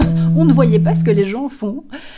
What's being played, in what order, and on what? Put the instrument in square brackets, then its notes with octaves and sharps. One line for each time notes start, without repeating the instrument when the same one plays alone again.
[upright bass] E3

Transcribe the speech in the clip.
on ne voyait pas ce que les gens font.